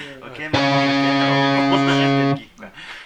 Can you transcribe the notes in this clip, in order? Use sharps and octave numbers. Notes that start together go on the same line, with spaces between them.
C#3 C#4